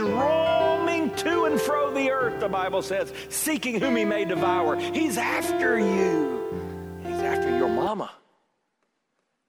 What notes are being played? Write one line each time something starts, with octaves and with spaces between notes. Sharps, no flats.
G2 E3 B4
D5
F5
G4
G4
A4
C5
A4
D2 C3 E3 G4
E4
G2 E3 F4
E4
F4
A4
B4
A4
G4
F2 D3
F4
G4
G4
F4
F4